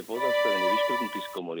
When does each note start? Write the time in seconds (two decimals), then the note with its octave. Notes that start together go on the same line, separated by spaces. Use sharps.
0.16 D5 B5